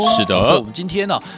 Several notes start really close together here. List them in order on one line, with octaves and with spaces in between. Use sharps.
F5 C#6 E5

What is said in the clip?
是的。所以我们今天呢，